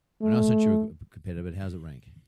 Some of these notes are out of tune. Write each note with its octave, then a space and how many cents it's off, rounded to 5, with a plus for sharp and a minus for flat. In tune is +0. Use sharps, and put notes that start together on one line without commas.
A3 -25